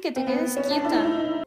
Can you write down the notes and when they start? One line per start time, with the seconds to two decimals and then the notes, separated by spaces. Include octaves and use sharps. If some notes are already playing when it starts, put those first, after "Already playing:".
0.16 C4
0.27 B3
0.57 C#4
0.71 D4
0.84 E4
0.94 D#4
1.04 E4